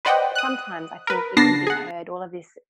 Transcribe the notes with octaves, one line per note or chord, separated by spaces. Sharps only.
B4 C5 D5 D#5 F#5 G5
D#6 F#6
A#4 B4
C#3 B3 D4 A5 A#6 C7
G#4 F#5